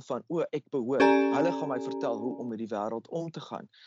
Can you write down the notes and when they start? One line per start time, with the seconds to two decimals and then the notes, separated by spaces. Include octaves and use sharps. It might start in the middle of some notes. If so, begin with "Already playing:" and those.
1.00 C#4 G4 A4 D5 G#5 A#5